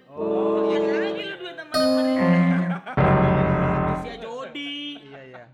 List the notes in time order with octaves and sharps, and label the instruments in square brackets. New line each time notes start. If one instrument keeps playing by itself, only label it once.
[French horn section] F#2 G#3 E4 A4 D5
[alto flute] C4 [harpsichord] D#5
[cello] F3 F#3
[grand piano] F1 C#2 F#2